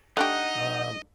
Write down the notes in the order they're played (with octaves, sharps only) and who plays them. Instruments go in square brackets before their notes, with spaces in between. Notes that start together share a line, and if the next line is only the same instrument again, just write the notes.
[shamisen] A3 D4 G4 [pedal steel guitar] D#4 F#5 F#6 [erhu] D#5